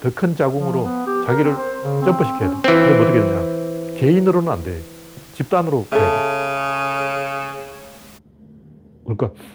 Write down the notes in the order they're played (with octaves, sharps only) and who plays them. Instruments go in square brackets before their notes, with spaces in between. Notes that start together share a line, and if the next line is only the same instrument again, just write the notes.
[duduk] F3
B3
G4
A#4
C4
C5
C#3
C4
C#4
[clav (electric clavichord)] E3 C4
[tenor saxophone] C#3 [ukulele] A4 E5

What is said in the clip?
더큰 자궁으로 자기를 점프시켜야 돼요. 그럼 어떻게 되냐. 개인으로는 안 돼. 집단으로 가야 돼. 그러니까